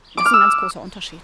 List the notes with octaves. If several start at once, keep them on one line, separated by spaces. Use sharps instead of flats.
D6
F6
E6